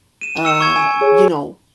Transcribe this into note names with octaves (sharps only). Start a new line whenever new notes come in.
D#7 E7
E6 C#7 E7
C#6 G#6
G#5
G#4 C#5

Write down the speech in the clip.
uh, you know,